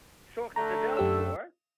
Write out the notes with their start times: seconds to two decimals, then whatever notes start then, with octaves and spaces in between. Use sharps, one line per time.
0.56 D3 A3 A#5
0.97 F#2 G4 E6